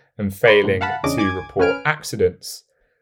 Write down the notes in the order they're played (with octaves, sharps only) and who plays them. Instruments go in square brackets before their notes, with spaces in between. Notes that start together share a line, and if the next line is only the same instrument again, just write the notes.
[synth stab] D5 B5 C6
A2 C3
F5 F#5 A5 B5
E2 C#3 C#4 D4 D#5 D6
G#5 D6 G#6
A1 C#4 B4 G#5 F6 D7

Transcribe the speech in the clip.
and failing to report accidents,